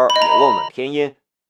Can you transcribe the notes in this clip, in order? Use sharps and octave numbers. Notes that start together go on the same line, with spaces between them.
B5
D#5
A#5